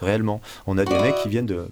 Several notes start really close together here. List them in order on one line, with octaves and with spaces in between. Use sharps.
F#4 D5 D#5 E4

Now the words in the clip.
réellement. On a des mecs qui viennent de.